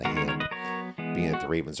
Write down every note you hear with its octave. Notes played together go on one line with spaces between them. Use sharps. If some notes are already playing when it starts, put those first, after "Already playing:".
D#3 G#3 B3 F#4 A#4
A#4 C#5
A#4 C#5
B4 D#5
F#3 B3 A#4 C#5
E3 G#3 B3
F#4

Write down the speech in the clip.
of hand, being that the Ravens